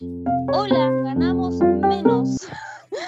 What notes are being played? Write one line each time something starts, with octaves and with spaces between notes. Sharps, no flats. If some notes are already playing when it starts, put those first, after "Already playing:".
Already playing: F2
C3 F5
C#5
C3 C5
F2
G3 F4
G4
C3 A#4